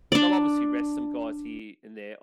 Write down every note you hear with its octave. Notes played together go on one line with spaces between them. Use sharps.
D4 D5